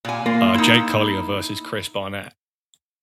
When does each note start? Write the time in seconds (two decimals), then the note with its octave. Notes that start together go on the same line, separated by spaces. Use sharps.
0.05 A#2 G#5
0.26 A#3 F4
0.54 D#4 E4